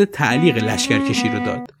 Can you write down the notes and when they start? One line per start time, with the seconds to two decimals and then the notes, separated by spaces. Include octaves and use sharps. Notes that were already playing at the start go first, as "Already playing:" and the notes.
0.30 B3
0.58 B3
0.87 C#4
1.15 B3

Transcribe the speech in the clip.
تعلیق لشکرکشی رو داد.